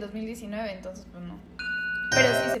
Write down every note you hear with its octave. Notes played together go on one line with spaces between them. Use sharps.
F#6 D#7 F7
C3 C#5 D#5 E5 G5 A#6